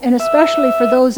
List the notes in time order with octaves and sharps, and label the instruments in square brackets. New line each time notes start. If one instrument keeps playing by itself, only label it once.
[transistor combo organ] E5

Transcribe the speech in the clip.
and especially for those